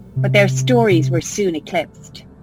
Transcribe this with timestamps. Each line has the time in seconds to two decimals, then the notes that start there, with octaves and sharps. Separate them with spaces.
0.16 C3
0.91 C3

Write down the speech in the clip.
but their stories were soon eclipsed.